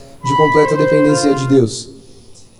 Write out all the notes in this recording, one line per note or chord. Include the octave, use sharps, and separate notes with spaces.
B5
C5
F4